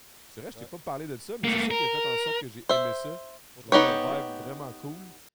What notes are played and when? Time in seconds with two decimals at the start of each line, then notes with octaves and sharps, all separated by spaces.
1.44 A3 A#3
1.71 A#4
2.69 C5 E5
3.72 B3 D#4 G4 C#5